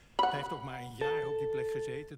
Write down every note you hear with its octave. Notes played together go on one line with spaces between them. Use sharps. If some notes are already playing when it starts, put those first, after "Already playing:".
F#5 B5
A4